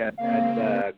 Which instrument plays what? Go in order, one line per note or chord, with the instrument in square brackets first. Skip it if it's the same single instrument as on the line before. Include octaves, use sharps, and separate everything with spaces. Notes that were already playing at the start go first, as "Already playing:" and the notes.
[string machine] C#3 A#3 C4 [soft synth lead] F5